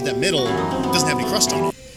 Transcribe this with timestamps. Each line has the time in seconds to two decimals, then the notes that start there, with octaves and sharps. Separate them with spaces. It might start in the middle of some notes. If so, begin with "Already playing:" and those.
Already playing: B2 F#3 A3 G4
0.37 F#4
0.45 F#2 E3 A3 E4
0.57 D#4
0.71 C4
0.83 B3
0.96 B3
1.22 A3
1.47 E3 G3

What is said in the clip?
get that middle doesn't have any crust on it.